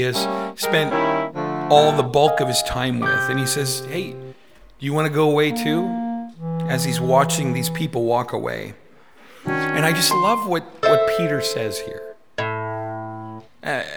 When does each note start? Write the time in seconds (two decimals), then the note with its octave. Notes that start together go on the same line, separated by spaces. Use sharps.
0.13 G3 A3 A#3 C#4
0.62 G3 G#3 A#4 G5
0.91 D#3 G3 A#3 C#4 E4
1.35 D3 F3 A3
1.75 A#2 G3 D4 E4 A4 G5
2.26 D#5 F5 G#5
3.02 C3 D6 G6
5.51 A#3
6.36 E3
9.45 D#3 C#4 D4 F#4
10.11 C6
10.83 A4 C5 E5
12.38 A2